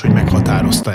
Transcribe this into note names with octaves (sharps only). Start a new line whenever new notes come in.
D3 F3 F#3 G#3
C#2 F#2 C#3 E3
F#2 A#2 F#3 C4
F1 A#2 D#3 C4
A1 F3 A3 B3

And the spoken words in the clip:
hogy meghatározta